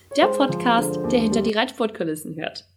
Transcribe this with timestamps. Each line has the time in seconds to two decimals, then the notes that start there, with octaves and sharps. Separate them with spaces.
0.11 C#5
0.22 G#3 C5
0.49 F3
0.77 D3
1.04 D#2
1.31 G3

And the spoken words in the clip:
Der Podcast, der hinter die Reitsportkulissen hört.